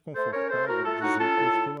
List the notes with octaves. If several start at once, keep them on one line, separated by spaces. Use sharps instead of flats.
A3 A4 C5
C#4 A#4 C#5
A3 A4 C5
A2 F#4 A#4
A3 F4 A4
A2 D#4 F#4
C#4 F4 A4
A2
A2